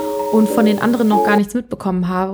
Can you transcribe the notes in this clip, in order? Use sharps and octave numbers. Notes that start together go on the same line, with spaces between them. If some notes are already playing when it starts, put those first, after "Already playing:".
Already playing: D#4 G#4 C#5 A#5
A#5
D4 G4 B4 D5
D4 F4 A4 C#5 G#5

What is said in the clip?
und von den anderen noch gar nichts mitbekommen habe.